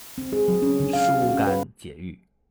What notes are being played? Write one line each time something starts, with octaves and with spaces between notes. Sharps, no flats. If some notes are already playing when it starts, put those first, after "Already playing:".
C4
G#4
F#3
C#4
D3
F5
F4
F#4
C#4
B4